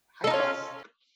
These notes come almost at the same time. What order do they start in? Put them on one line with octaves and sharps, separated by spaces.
A4 D#4 F4 C#4